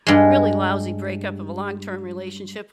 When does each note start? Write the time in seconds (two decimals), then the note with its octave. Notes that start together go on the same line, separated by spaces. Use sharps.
0.07 G2 G#3